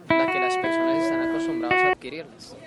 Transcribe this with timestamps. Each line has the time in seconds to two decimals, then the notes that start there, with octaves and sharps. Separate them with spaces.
0.10 E4
0.28 F#4
0.64 E4
1.71 F#4